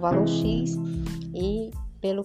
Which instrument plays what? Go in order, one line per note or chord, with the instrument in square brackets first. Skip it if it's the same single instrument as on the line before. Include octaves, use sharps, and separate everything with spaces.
[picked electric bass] C3 E3 G#3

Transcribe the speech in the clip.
valor X e, pelo